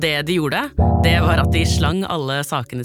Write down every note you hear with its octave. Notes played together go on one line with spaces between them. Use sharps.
E2 G2 A#2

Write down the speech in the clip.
det de gjorde, det var at de slang alle sakene